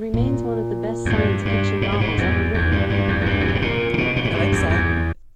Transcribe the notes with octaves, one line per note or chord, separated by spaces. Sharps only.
A#2
E2
G2
G2
G#2
G2
G#2
E2
E2
G2
G2
E2
E2
G2
E2
G2
G#2
A#2
C#3
B2
A#2
G#2
G2
E2
E2